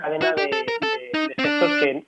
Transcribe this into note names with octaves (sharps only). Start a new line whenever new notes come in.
F#4
G4
A4
A#4
A4
D#4
C4
D4